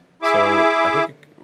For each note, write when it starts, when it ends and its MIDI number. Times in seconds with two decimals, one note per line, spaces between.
0.22 1.04 64
0.22 1.04 68
0.22 1.04 76
0.22 1.04 86